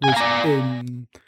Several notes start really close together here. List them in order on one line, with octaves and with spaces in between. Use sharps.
G#5 F#5 F5 A#5 D5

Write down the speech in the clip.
was in